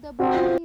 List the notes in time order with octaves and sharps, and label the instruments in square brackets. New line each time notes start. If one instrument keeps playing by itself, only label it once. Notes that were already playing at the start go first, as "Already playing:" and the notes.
[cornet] C4 [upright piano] F#4
[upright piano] F4